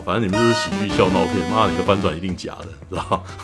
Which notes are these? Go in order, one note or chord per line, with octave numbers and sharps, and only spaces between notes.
D#5 A#5 F#6
G3
G#1 C#2 D4
B3
F#2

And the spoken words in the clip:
反正你们这是喜剧笑闹片，妈，你的翻转一定假的，知道？